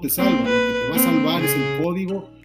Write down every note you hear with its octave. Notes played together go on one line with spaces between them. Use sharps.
A#3 C4
B4
A#3 C4
C#3 G#4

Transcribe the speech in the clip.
te salva. Lo que te va a salvar es el código